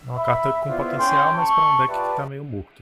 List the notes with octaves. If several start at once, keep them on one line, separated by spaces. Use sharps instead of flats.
E5 B5
B3 E4 F4 C5 D5 F5
C#4 G#4 G5 C6
A5 C#6
F4 G4 B4 D5 E5 A5